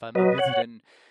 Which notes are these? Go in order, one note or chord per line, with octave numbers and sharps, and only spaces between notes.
F#3 B4 D#5
C#5 F#5